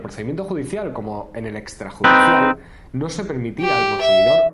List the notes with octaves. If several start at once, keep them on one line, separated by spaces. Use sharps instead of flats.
C4 D#4 B4
G4
E5